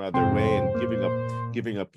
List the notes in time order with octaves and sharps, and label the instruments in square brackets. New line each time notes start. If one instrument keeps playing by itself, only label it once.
[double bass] F2 G#2 [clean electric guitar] C3 C4 G5 [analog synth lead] C5
[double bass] A#2 [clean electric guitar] A#3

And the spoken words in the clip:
out of their way and giving up giving up